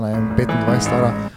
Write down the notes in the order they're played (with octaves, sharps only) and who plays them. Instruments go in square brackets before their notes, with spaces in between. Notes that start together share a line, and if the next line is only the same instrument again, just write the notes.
[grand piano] G#1 [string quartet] A3
[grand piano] G#1
E3
G#2
[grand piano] A1 [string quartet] G#3
[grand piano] A1